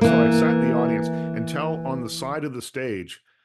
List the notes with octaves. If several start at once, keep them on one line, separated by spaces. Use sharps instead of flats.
E3 A#3